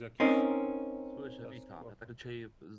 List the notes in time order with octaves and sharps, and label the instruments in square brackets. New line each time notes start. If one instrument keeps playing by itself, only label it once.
[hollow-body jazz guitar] C4 C#4 D#4 A#4